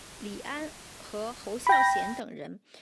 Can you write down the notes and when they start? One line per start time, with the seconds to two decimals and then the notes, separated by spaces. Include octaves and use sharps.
1.67 B5
1.69 G5
1.72 A#6